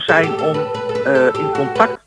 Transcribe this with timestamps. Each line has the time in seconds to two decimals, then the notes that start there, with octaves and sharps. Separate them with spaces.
0.08 A4
0.23 G4
0.39 A4
0.54 B4
0.74 B4
0.89 A4
0.95 B4
1.15 A4
1.35 G4
1.55 F#4
1.75 B4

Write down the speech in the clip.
zijn om in contact